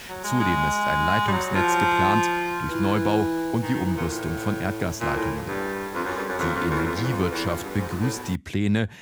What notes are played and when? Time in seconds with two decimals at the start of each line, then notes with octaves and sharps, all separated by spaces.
0.09 F#3
0.24 G#3
0.40 G#3
1.28 G3
1.32 F#3
1.55 F3
2.70 E3
3.63 D#3
3.74 D#3
3.86 E3
3.97 A#2
4.09 A2
5.00 A#2
5.16 A2
5.47 G2
5.94 F2
6.05 F#2
6.17 G2
6.28 F#2
6.39 F2
6.55 F2
6.70 E2
6.86 F2
6.95 E2
7.04 F2
7.31 E2
7.47 F2
7.63 G2
7.78 G#2
7.90 A#2
8.01 A2
8.13 B2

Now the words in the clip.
Zudem ist ein Leitungsnetz geplant durch Neubau und die Umrüstung von Erdgasleitungen. Die Energiewirtschaft begrüßt die Pläne.